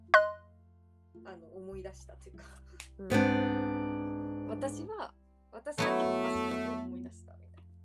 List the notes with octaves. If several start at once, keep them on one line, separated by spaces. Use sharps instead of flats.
D#5 C6 F#6
G#2 B3 C4 D4
F#3 A3 B3 E4